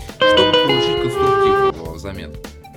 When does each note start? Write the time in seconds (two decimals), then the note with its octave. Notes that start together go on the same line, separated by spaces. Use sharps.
0.22 D#4 C5
0.37 B4
0.53 B4
0.69 F4 G#4
1.17 G4